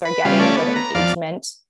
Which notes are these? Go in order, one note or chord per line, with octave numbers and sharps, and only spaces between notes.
B4
C#3 G3 F4
A3 C#4 D5
B3
A#5
F2 D5 F5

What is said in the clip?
are getting good engagement.